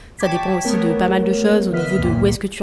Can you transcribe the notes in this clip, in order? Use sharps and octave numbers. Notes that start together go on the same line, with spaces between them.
G5 A5 C#6 D6 G#6 B6
A3 B3 A#4 C#5
D3 B4 D#5 E5 F6 B6
C#2 F#2 A#2 D#3 A#3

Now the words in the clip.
Ça dépend aussi de pas mal de choses au niveau de où est-ce que tu